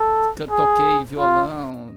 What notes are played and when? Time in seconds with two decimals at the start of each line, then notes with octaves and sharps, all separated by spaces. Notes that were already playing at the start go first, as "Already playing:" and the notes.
Already playing: A4
0.51 G#4
1.19 F4